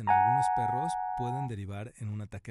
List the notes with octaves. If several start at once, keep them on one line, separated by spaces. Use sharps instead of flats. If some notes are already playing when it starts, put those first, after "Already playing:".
F#5 G#5 A#5